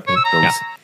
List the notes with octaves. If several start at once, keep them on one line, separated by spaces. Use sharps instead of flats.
C#5
E6
A#5